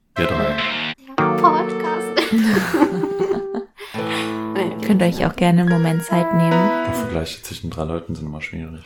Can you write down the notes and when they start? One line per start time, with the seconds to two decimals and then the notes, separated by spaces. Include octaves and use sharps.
0.16 C5 E5
0.59 D#2 A#3
1.18 D#3 F#3 A#3 A4 D6
2.72 G4
3.94 A2 E3
5.67 A#4 G#6
6.11 E4
6.51 B3 B4 A#5